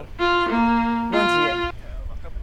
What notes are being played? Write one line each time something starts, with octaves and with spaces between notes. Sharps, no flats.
F4
A#3
F4